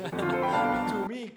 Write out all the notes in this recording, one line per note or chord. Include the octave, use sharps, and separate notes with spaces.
F2 D3 A3
F4
A4 C5
G5 B5
C2 B2 A3 D4 F5 A5